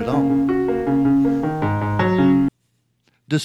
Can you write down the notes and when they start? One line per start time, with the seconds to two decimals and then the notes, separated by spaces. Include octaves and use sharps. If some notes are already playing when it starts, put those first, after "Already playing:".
Already playing: A#3
0.12 C#3
0.29 C#3
0.49 F#4
0.68 A#3
0.86 C#3
1.05 C#3
1.25 A#3
1.43 D#3
1.62 G#2
1.81 G#2
1.99 F#3
2.18 C#3